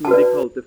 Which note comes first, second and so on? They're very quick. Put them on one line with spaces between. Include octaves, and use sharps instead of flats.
A5 F#4 B4 D5